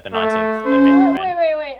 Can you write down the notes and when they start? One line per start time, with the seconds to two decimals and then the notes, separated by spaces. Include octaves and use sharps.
0.13 A3
0.65 C#4 C5